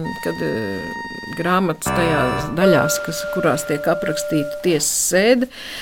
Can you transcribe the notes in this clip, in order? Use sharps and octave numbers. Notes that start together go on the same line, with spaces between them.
A#5
C2 D5 E6
D5 F6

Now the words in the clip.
kad eh, grāmatas tajās daļās, kas, kurās tiek aprakstīta tiesas sēde,